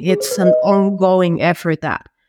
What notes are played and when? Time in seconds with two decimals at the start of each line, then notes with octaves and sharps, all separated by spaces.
0.09 G#4
0.20 C5
0.31 B4
0.42 D#5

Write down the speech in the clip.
It's an ongoing effort that